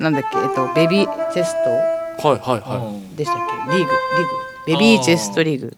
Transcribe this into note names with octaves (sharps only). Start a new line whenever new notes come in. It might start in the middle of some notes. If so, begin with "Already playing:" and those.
A4
G4
F4
E4
D4
E4
E4
F4
A4
C5
C5
C5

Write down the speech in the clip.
なんだっけ。えっとベビーチェスト。はいはいはでしたっけ。リーグリーグ。ベビーチェストリーグ。